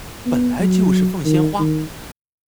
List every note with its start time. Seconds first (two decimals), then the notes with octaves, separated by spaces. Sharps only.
0.26 B3
0.59 F#3
1.25 D#3
1.59 D#3